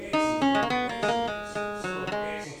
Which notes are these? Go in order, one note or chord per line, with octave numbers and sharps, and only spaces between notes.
D#4
C#4
G#3
A#3
B3
A#3
G#3
A#3
G#3
G#3
F#3
F#3
G#3